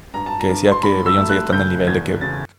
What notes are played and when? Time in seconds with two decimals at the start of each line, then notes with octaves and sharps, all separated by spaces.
0.14 G2 A#5
0.26 A5
0.39 A#5
0.49 G2
0.72 C6
0.83 G2 B5
1.06 E6
1.18 A3
1.29 F#6
1.53 C#3 G6
1.87 E2 G#6
2.21 C#3 A6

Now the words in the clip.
que decía que Beyoncé ya está en el nivel de que,